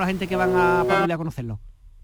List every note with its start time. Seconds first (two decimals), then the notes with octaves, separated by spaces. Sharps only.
0.27 B2
0.89 G3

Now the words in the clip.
la gente que van a Padule a conocerlo?